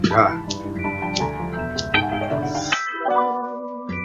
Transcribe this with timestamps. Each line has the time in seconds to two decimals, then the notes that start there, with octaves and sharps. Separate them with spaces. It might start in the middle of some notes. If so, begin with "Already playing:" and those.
Already playing: F3
0.11 G#2 A5 B5
0.29 E3
0.48 G2
0.65 G2
0.84 G2 A5 B5
1.02 F3 G5 A5
1.20 D2 G#5 A#5
1.40 F3
1.57 B2
1.75 C#2
1.94 G#2 G5 A5
2.02 F#5 G#5
2.12 G#2 F5 G5
2.21 C#5 D#5
2.30 D3 D5 E5
2.42 E5 F#5
2.55 F5 G5